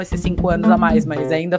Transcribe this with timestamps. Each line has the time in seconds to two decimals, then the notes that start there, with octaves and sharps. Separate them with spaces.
0.12 F3
0.24 F3
0.38 F3
0.51 G#3
0.63 A3
0.77 A3
0.89 A3
1.02 B2
1.16 C3